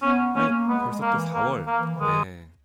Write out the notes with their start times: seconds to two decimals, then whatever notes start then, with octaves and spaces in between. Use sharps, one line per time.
0.02 B3 C#4
0.35 A#3 C#4
0.68 G#3 B3
0.90 G#3
1.02 A#3
1.12 E3
1.34 D#3 A#3
1.67 A#3
1.78 E3
1.95 E3
1.99 D#3 G#3